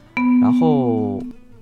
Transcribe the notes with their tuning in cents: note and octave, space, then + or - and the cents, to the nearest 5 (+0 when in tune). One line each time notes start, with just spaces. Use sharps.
B3 +10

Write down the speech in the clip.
然后